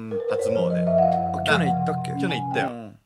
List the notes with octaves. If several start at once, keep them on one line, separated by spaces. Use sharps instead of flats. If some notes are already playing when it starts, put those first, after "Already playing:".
A#4
B4
C5
F#2 C#5
F3
F3 D#5
F#2 E5
F#5
F#2 F5
F#2
C#3
F3
C3 F#5
C3
C3
C#4
C3 G#5
C3
G5